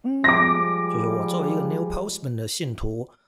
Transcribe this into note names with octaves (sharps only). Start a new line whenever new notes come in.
F3 G3 G#3 D6 A#6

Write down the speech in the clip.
嗯，就是我作为一个 New Postman 的信徒。